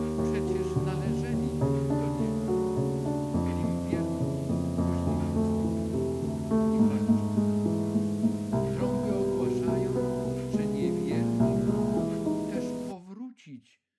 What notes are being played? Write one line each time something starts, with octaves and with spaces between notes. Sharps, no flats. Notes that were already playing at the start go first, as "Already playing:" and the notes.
Already playing: D#2
D#2
F#3
D3
D#2
D#2
C#3
D4
A3
F#3
C#3
D4
F2
F2
E3
C#3
F2
F2
D2
A3
E3
C3
D2
A3
G#2
G#2
G#3
E3
G#2
G#2
C2
B3
G3
B2
C2
B3
C2
G#3
F3
A#2
C2
G#3
E3
D#4
B3